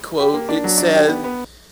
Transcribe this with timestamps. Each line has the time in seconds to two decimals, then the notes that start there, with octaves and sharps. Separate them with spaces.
0.19 G4
0.34 A#3
0.49 D4
0.64 F#3
0.78 D4
0.93 G4
1.08 B3
1.24 B3